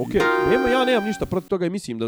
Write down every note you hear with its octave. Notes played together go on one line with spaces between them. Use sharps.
F#2 D#4 F4 A#4 G5